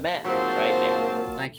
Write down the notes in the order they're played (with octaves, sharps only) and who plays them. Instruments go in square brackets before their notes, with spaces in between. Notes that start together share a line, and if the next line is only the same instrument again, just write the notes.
[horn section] G#2 C4 C5 [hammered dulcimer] F#3 [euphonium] A#3 [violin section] F4 A5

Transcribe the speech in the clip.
Man right there. Thank